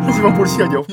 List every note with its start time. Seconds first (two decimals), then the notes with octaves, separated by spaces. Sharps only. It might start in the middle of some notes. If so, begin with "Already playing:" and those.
Already playing: C3 F3 A#3 C4 D#4
0.08 F2 C6
0.27 C3 F3 A#3 D#4